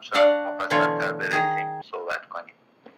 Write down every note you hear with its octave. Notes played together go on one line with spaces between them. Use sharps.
D4 F#4 D5 F5 F#5
B2 D3 E3 A3 F4 C#5
D#3 G#4 A#5